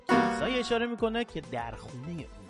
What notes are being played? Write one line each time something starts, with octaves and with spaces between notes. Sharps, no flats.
G3 A#3 B3 F#4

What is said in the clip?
کلیسای اشاره می‌کنه که در خونه